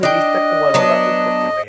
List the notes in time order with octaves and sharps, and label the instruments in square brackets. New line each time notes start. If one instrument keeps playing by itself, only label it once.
[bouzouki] D4 G5 [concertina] D#5
[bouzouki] F#3 B3 D4